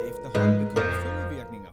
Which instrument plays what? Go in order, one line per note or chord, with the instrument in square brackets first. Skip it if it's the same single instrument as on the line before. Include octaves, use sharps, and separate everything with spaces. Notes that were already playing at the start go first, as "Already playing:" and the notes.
Already playing: [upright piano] A#4 B4
[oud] G#2 G#3 [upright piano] B4
[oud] F2 F3 [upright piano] A#4